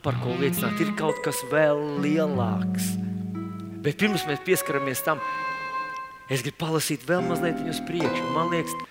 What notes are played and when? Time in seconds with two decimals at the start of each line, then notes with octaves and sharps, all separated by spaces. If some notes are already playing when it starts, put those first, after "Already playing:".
0.07 B1
0.29 F3
0.57 G#3
1.09 B4
1.96 F#3
2.34 G#2
3.35 E4
4.02 F#4
4.52 C#5
5.19 C5
7.18 E1 C3 F5
8.00 E2 B4 C5 C6